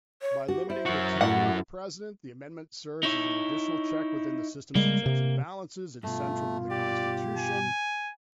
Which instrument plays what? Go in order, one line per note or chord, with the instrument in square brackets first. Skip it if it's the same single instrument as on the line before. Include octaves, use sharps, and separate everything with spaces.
[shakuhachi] C#5
[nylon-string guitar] F#4 [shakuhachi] G4
[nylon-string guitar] E4 [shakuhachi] C5
[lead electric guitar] F#2 F#4
[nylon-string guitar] A2 [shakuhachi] E4 [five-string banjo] F#5
[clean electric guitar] D#4 E4 C#5
[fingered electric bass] C#3 G3 G#3 [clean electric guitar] A#3
[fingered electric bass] C3
[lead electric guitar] G2 B2 [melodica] A3 [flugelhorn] F4
[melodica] G4 [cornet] D5
[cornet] G#5